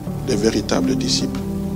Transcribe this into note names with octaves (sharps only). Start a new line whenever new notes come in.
G#3
C4
C#4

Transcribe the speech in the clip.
les véritables disciples.